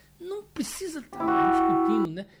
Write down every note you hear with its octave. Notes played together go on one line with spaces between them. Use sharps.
G4
E4
F#4